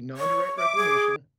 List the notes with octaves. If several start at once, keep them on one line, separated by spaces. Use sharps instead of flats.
C#5
E5 D6
G#4